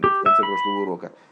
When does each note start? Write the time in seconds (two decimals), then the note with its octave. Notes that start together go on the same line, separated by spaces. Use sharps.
0.04 G4
0.26 E5
0.43 B5